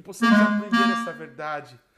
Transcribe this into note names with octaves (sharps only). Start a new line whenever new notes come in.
A#3
G#3
A#3